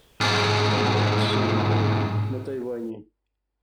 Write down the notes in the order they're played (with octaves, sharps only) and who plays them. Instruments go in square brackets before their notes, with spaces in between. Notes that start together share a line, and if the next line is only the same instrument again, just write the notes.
[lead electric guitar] B1 G#2